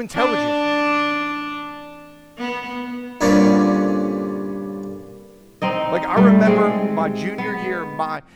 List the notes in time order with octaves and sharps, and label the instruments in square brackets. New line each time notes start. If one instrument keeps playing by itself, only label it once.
[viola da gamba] D4
B3
[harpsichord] G2 A#2 D3 C4 C#4
[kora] C4 D#4 D#5
G3 A3
G#3 C4 G#4
B3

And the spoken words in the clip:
intelligent. Like, I remember my junior year, my